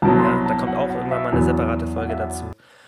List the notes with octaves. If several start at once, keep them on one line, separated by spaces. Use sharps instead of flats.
C2 B2 F#3 A5
C6
B5
A5
F#5
F#5
E5
E2 B2 F#3
F#5
E5
F#5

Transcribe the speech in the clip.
Ja, da kommt auch irgendwann mal eine separate Folge dazu.